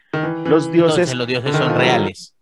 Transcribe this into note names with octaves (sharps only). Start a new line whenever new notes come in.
D#3
E3
E3
D3
D#3
F3
G3
F#3